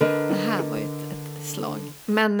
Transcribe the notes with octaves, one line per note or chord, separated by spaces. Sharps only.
D3 A#4 B4 D#5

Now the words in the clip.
Det här var ju ett, ett slag. Men...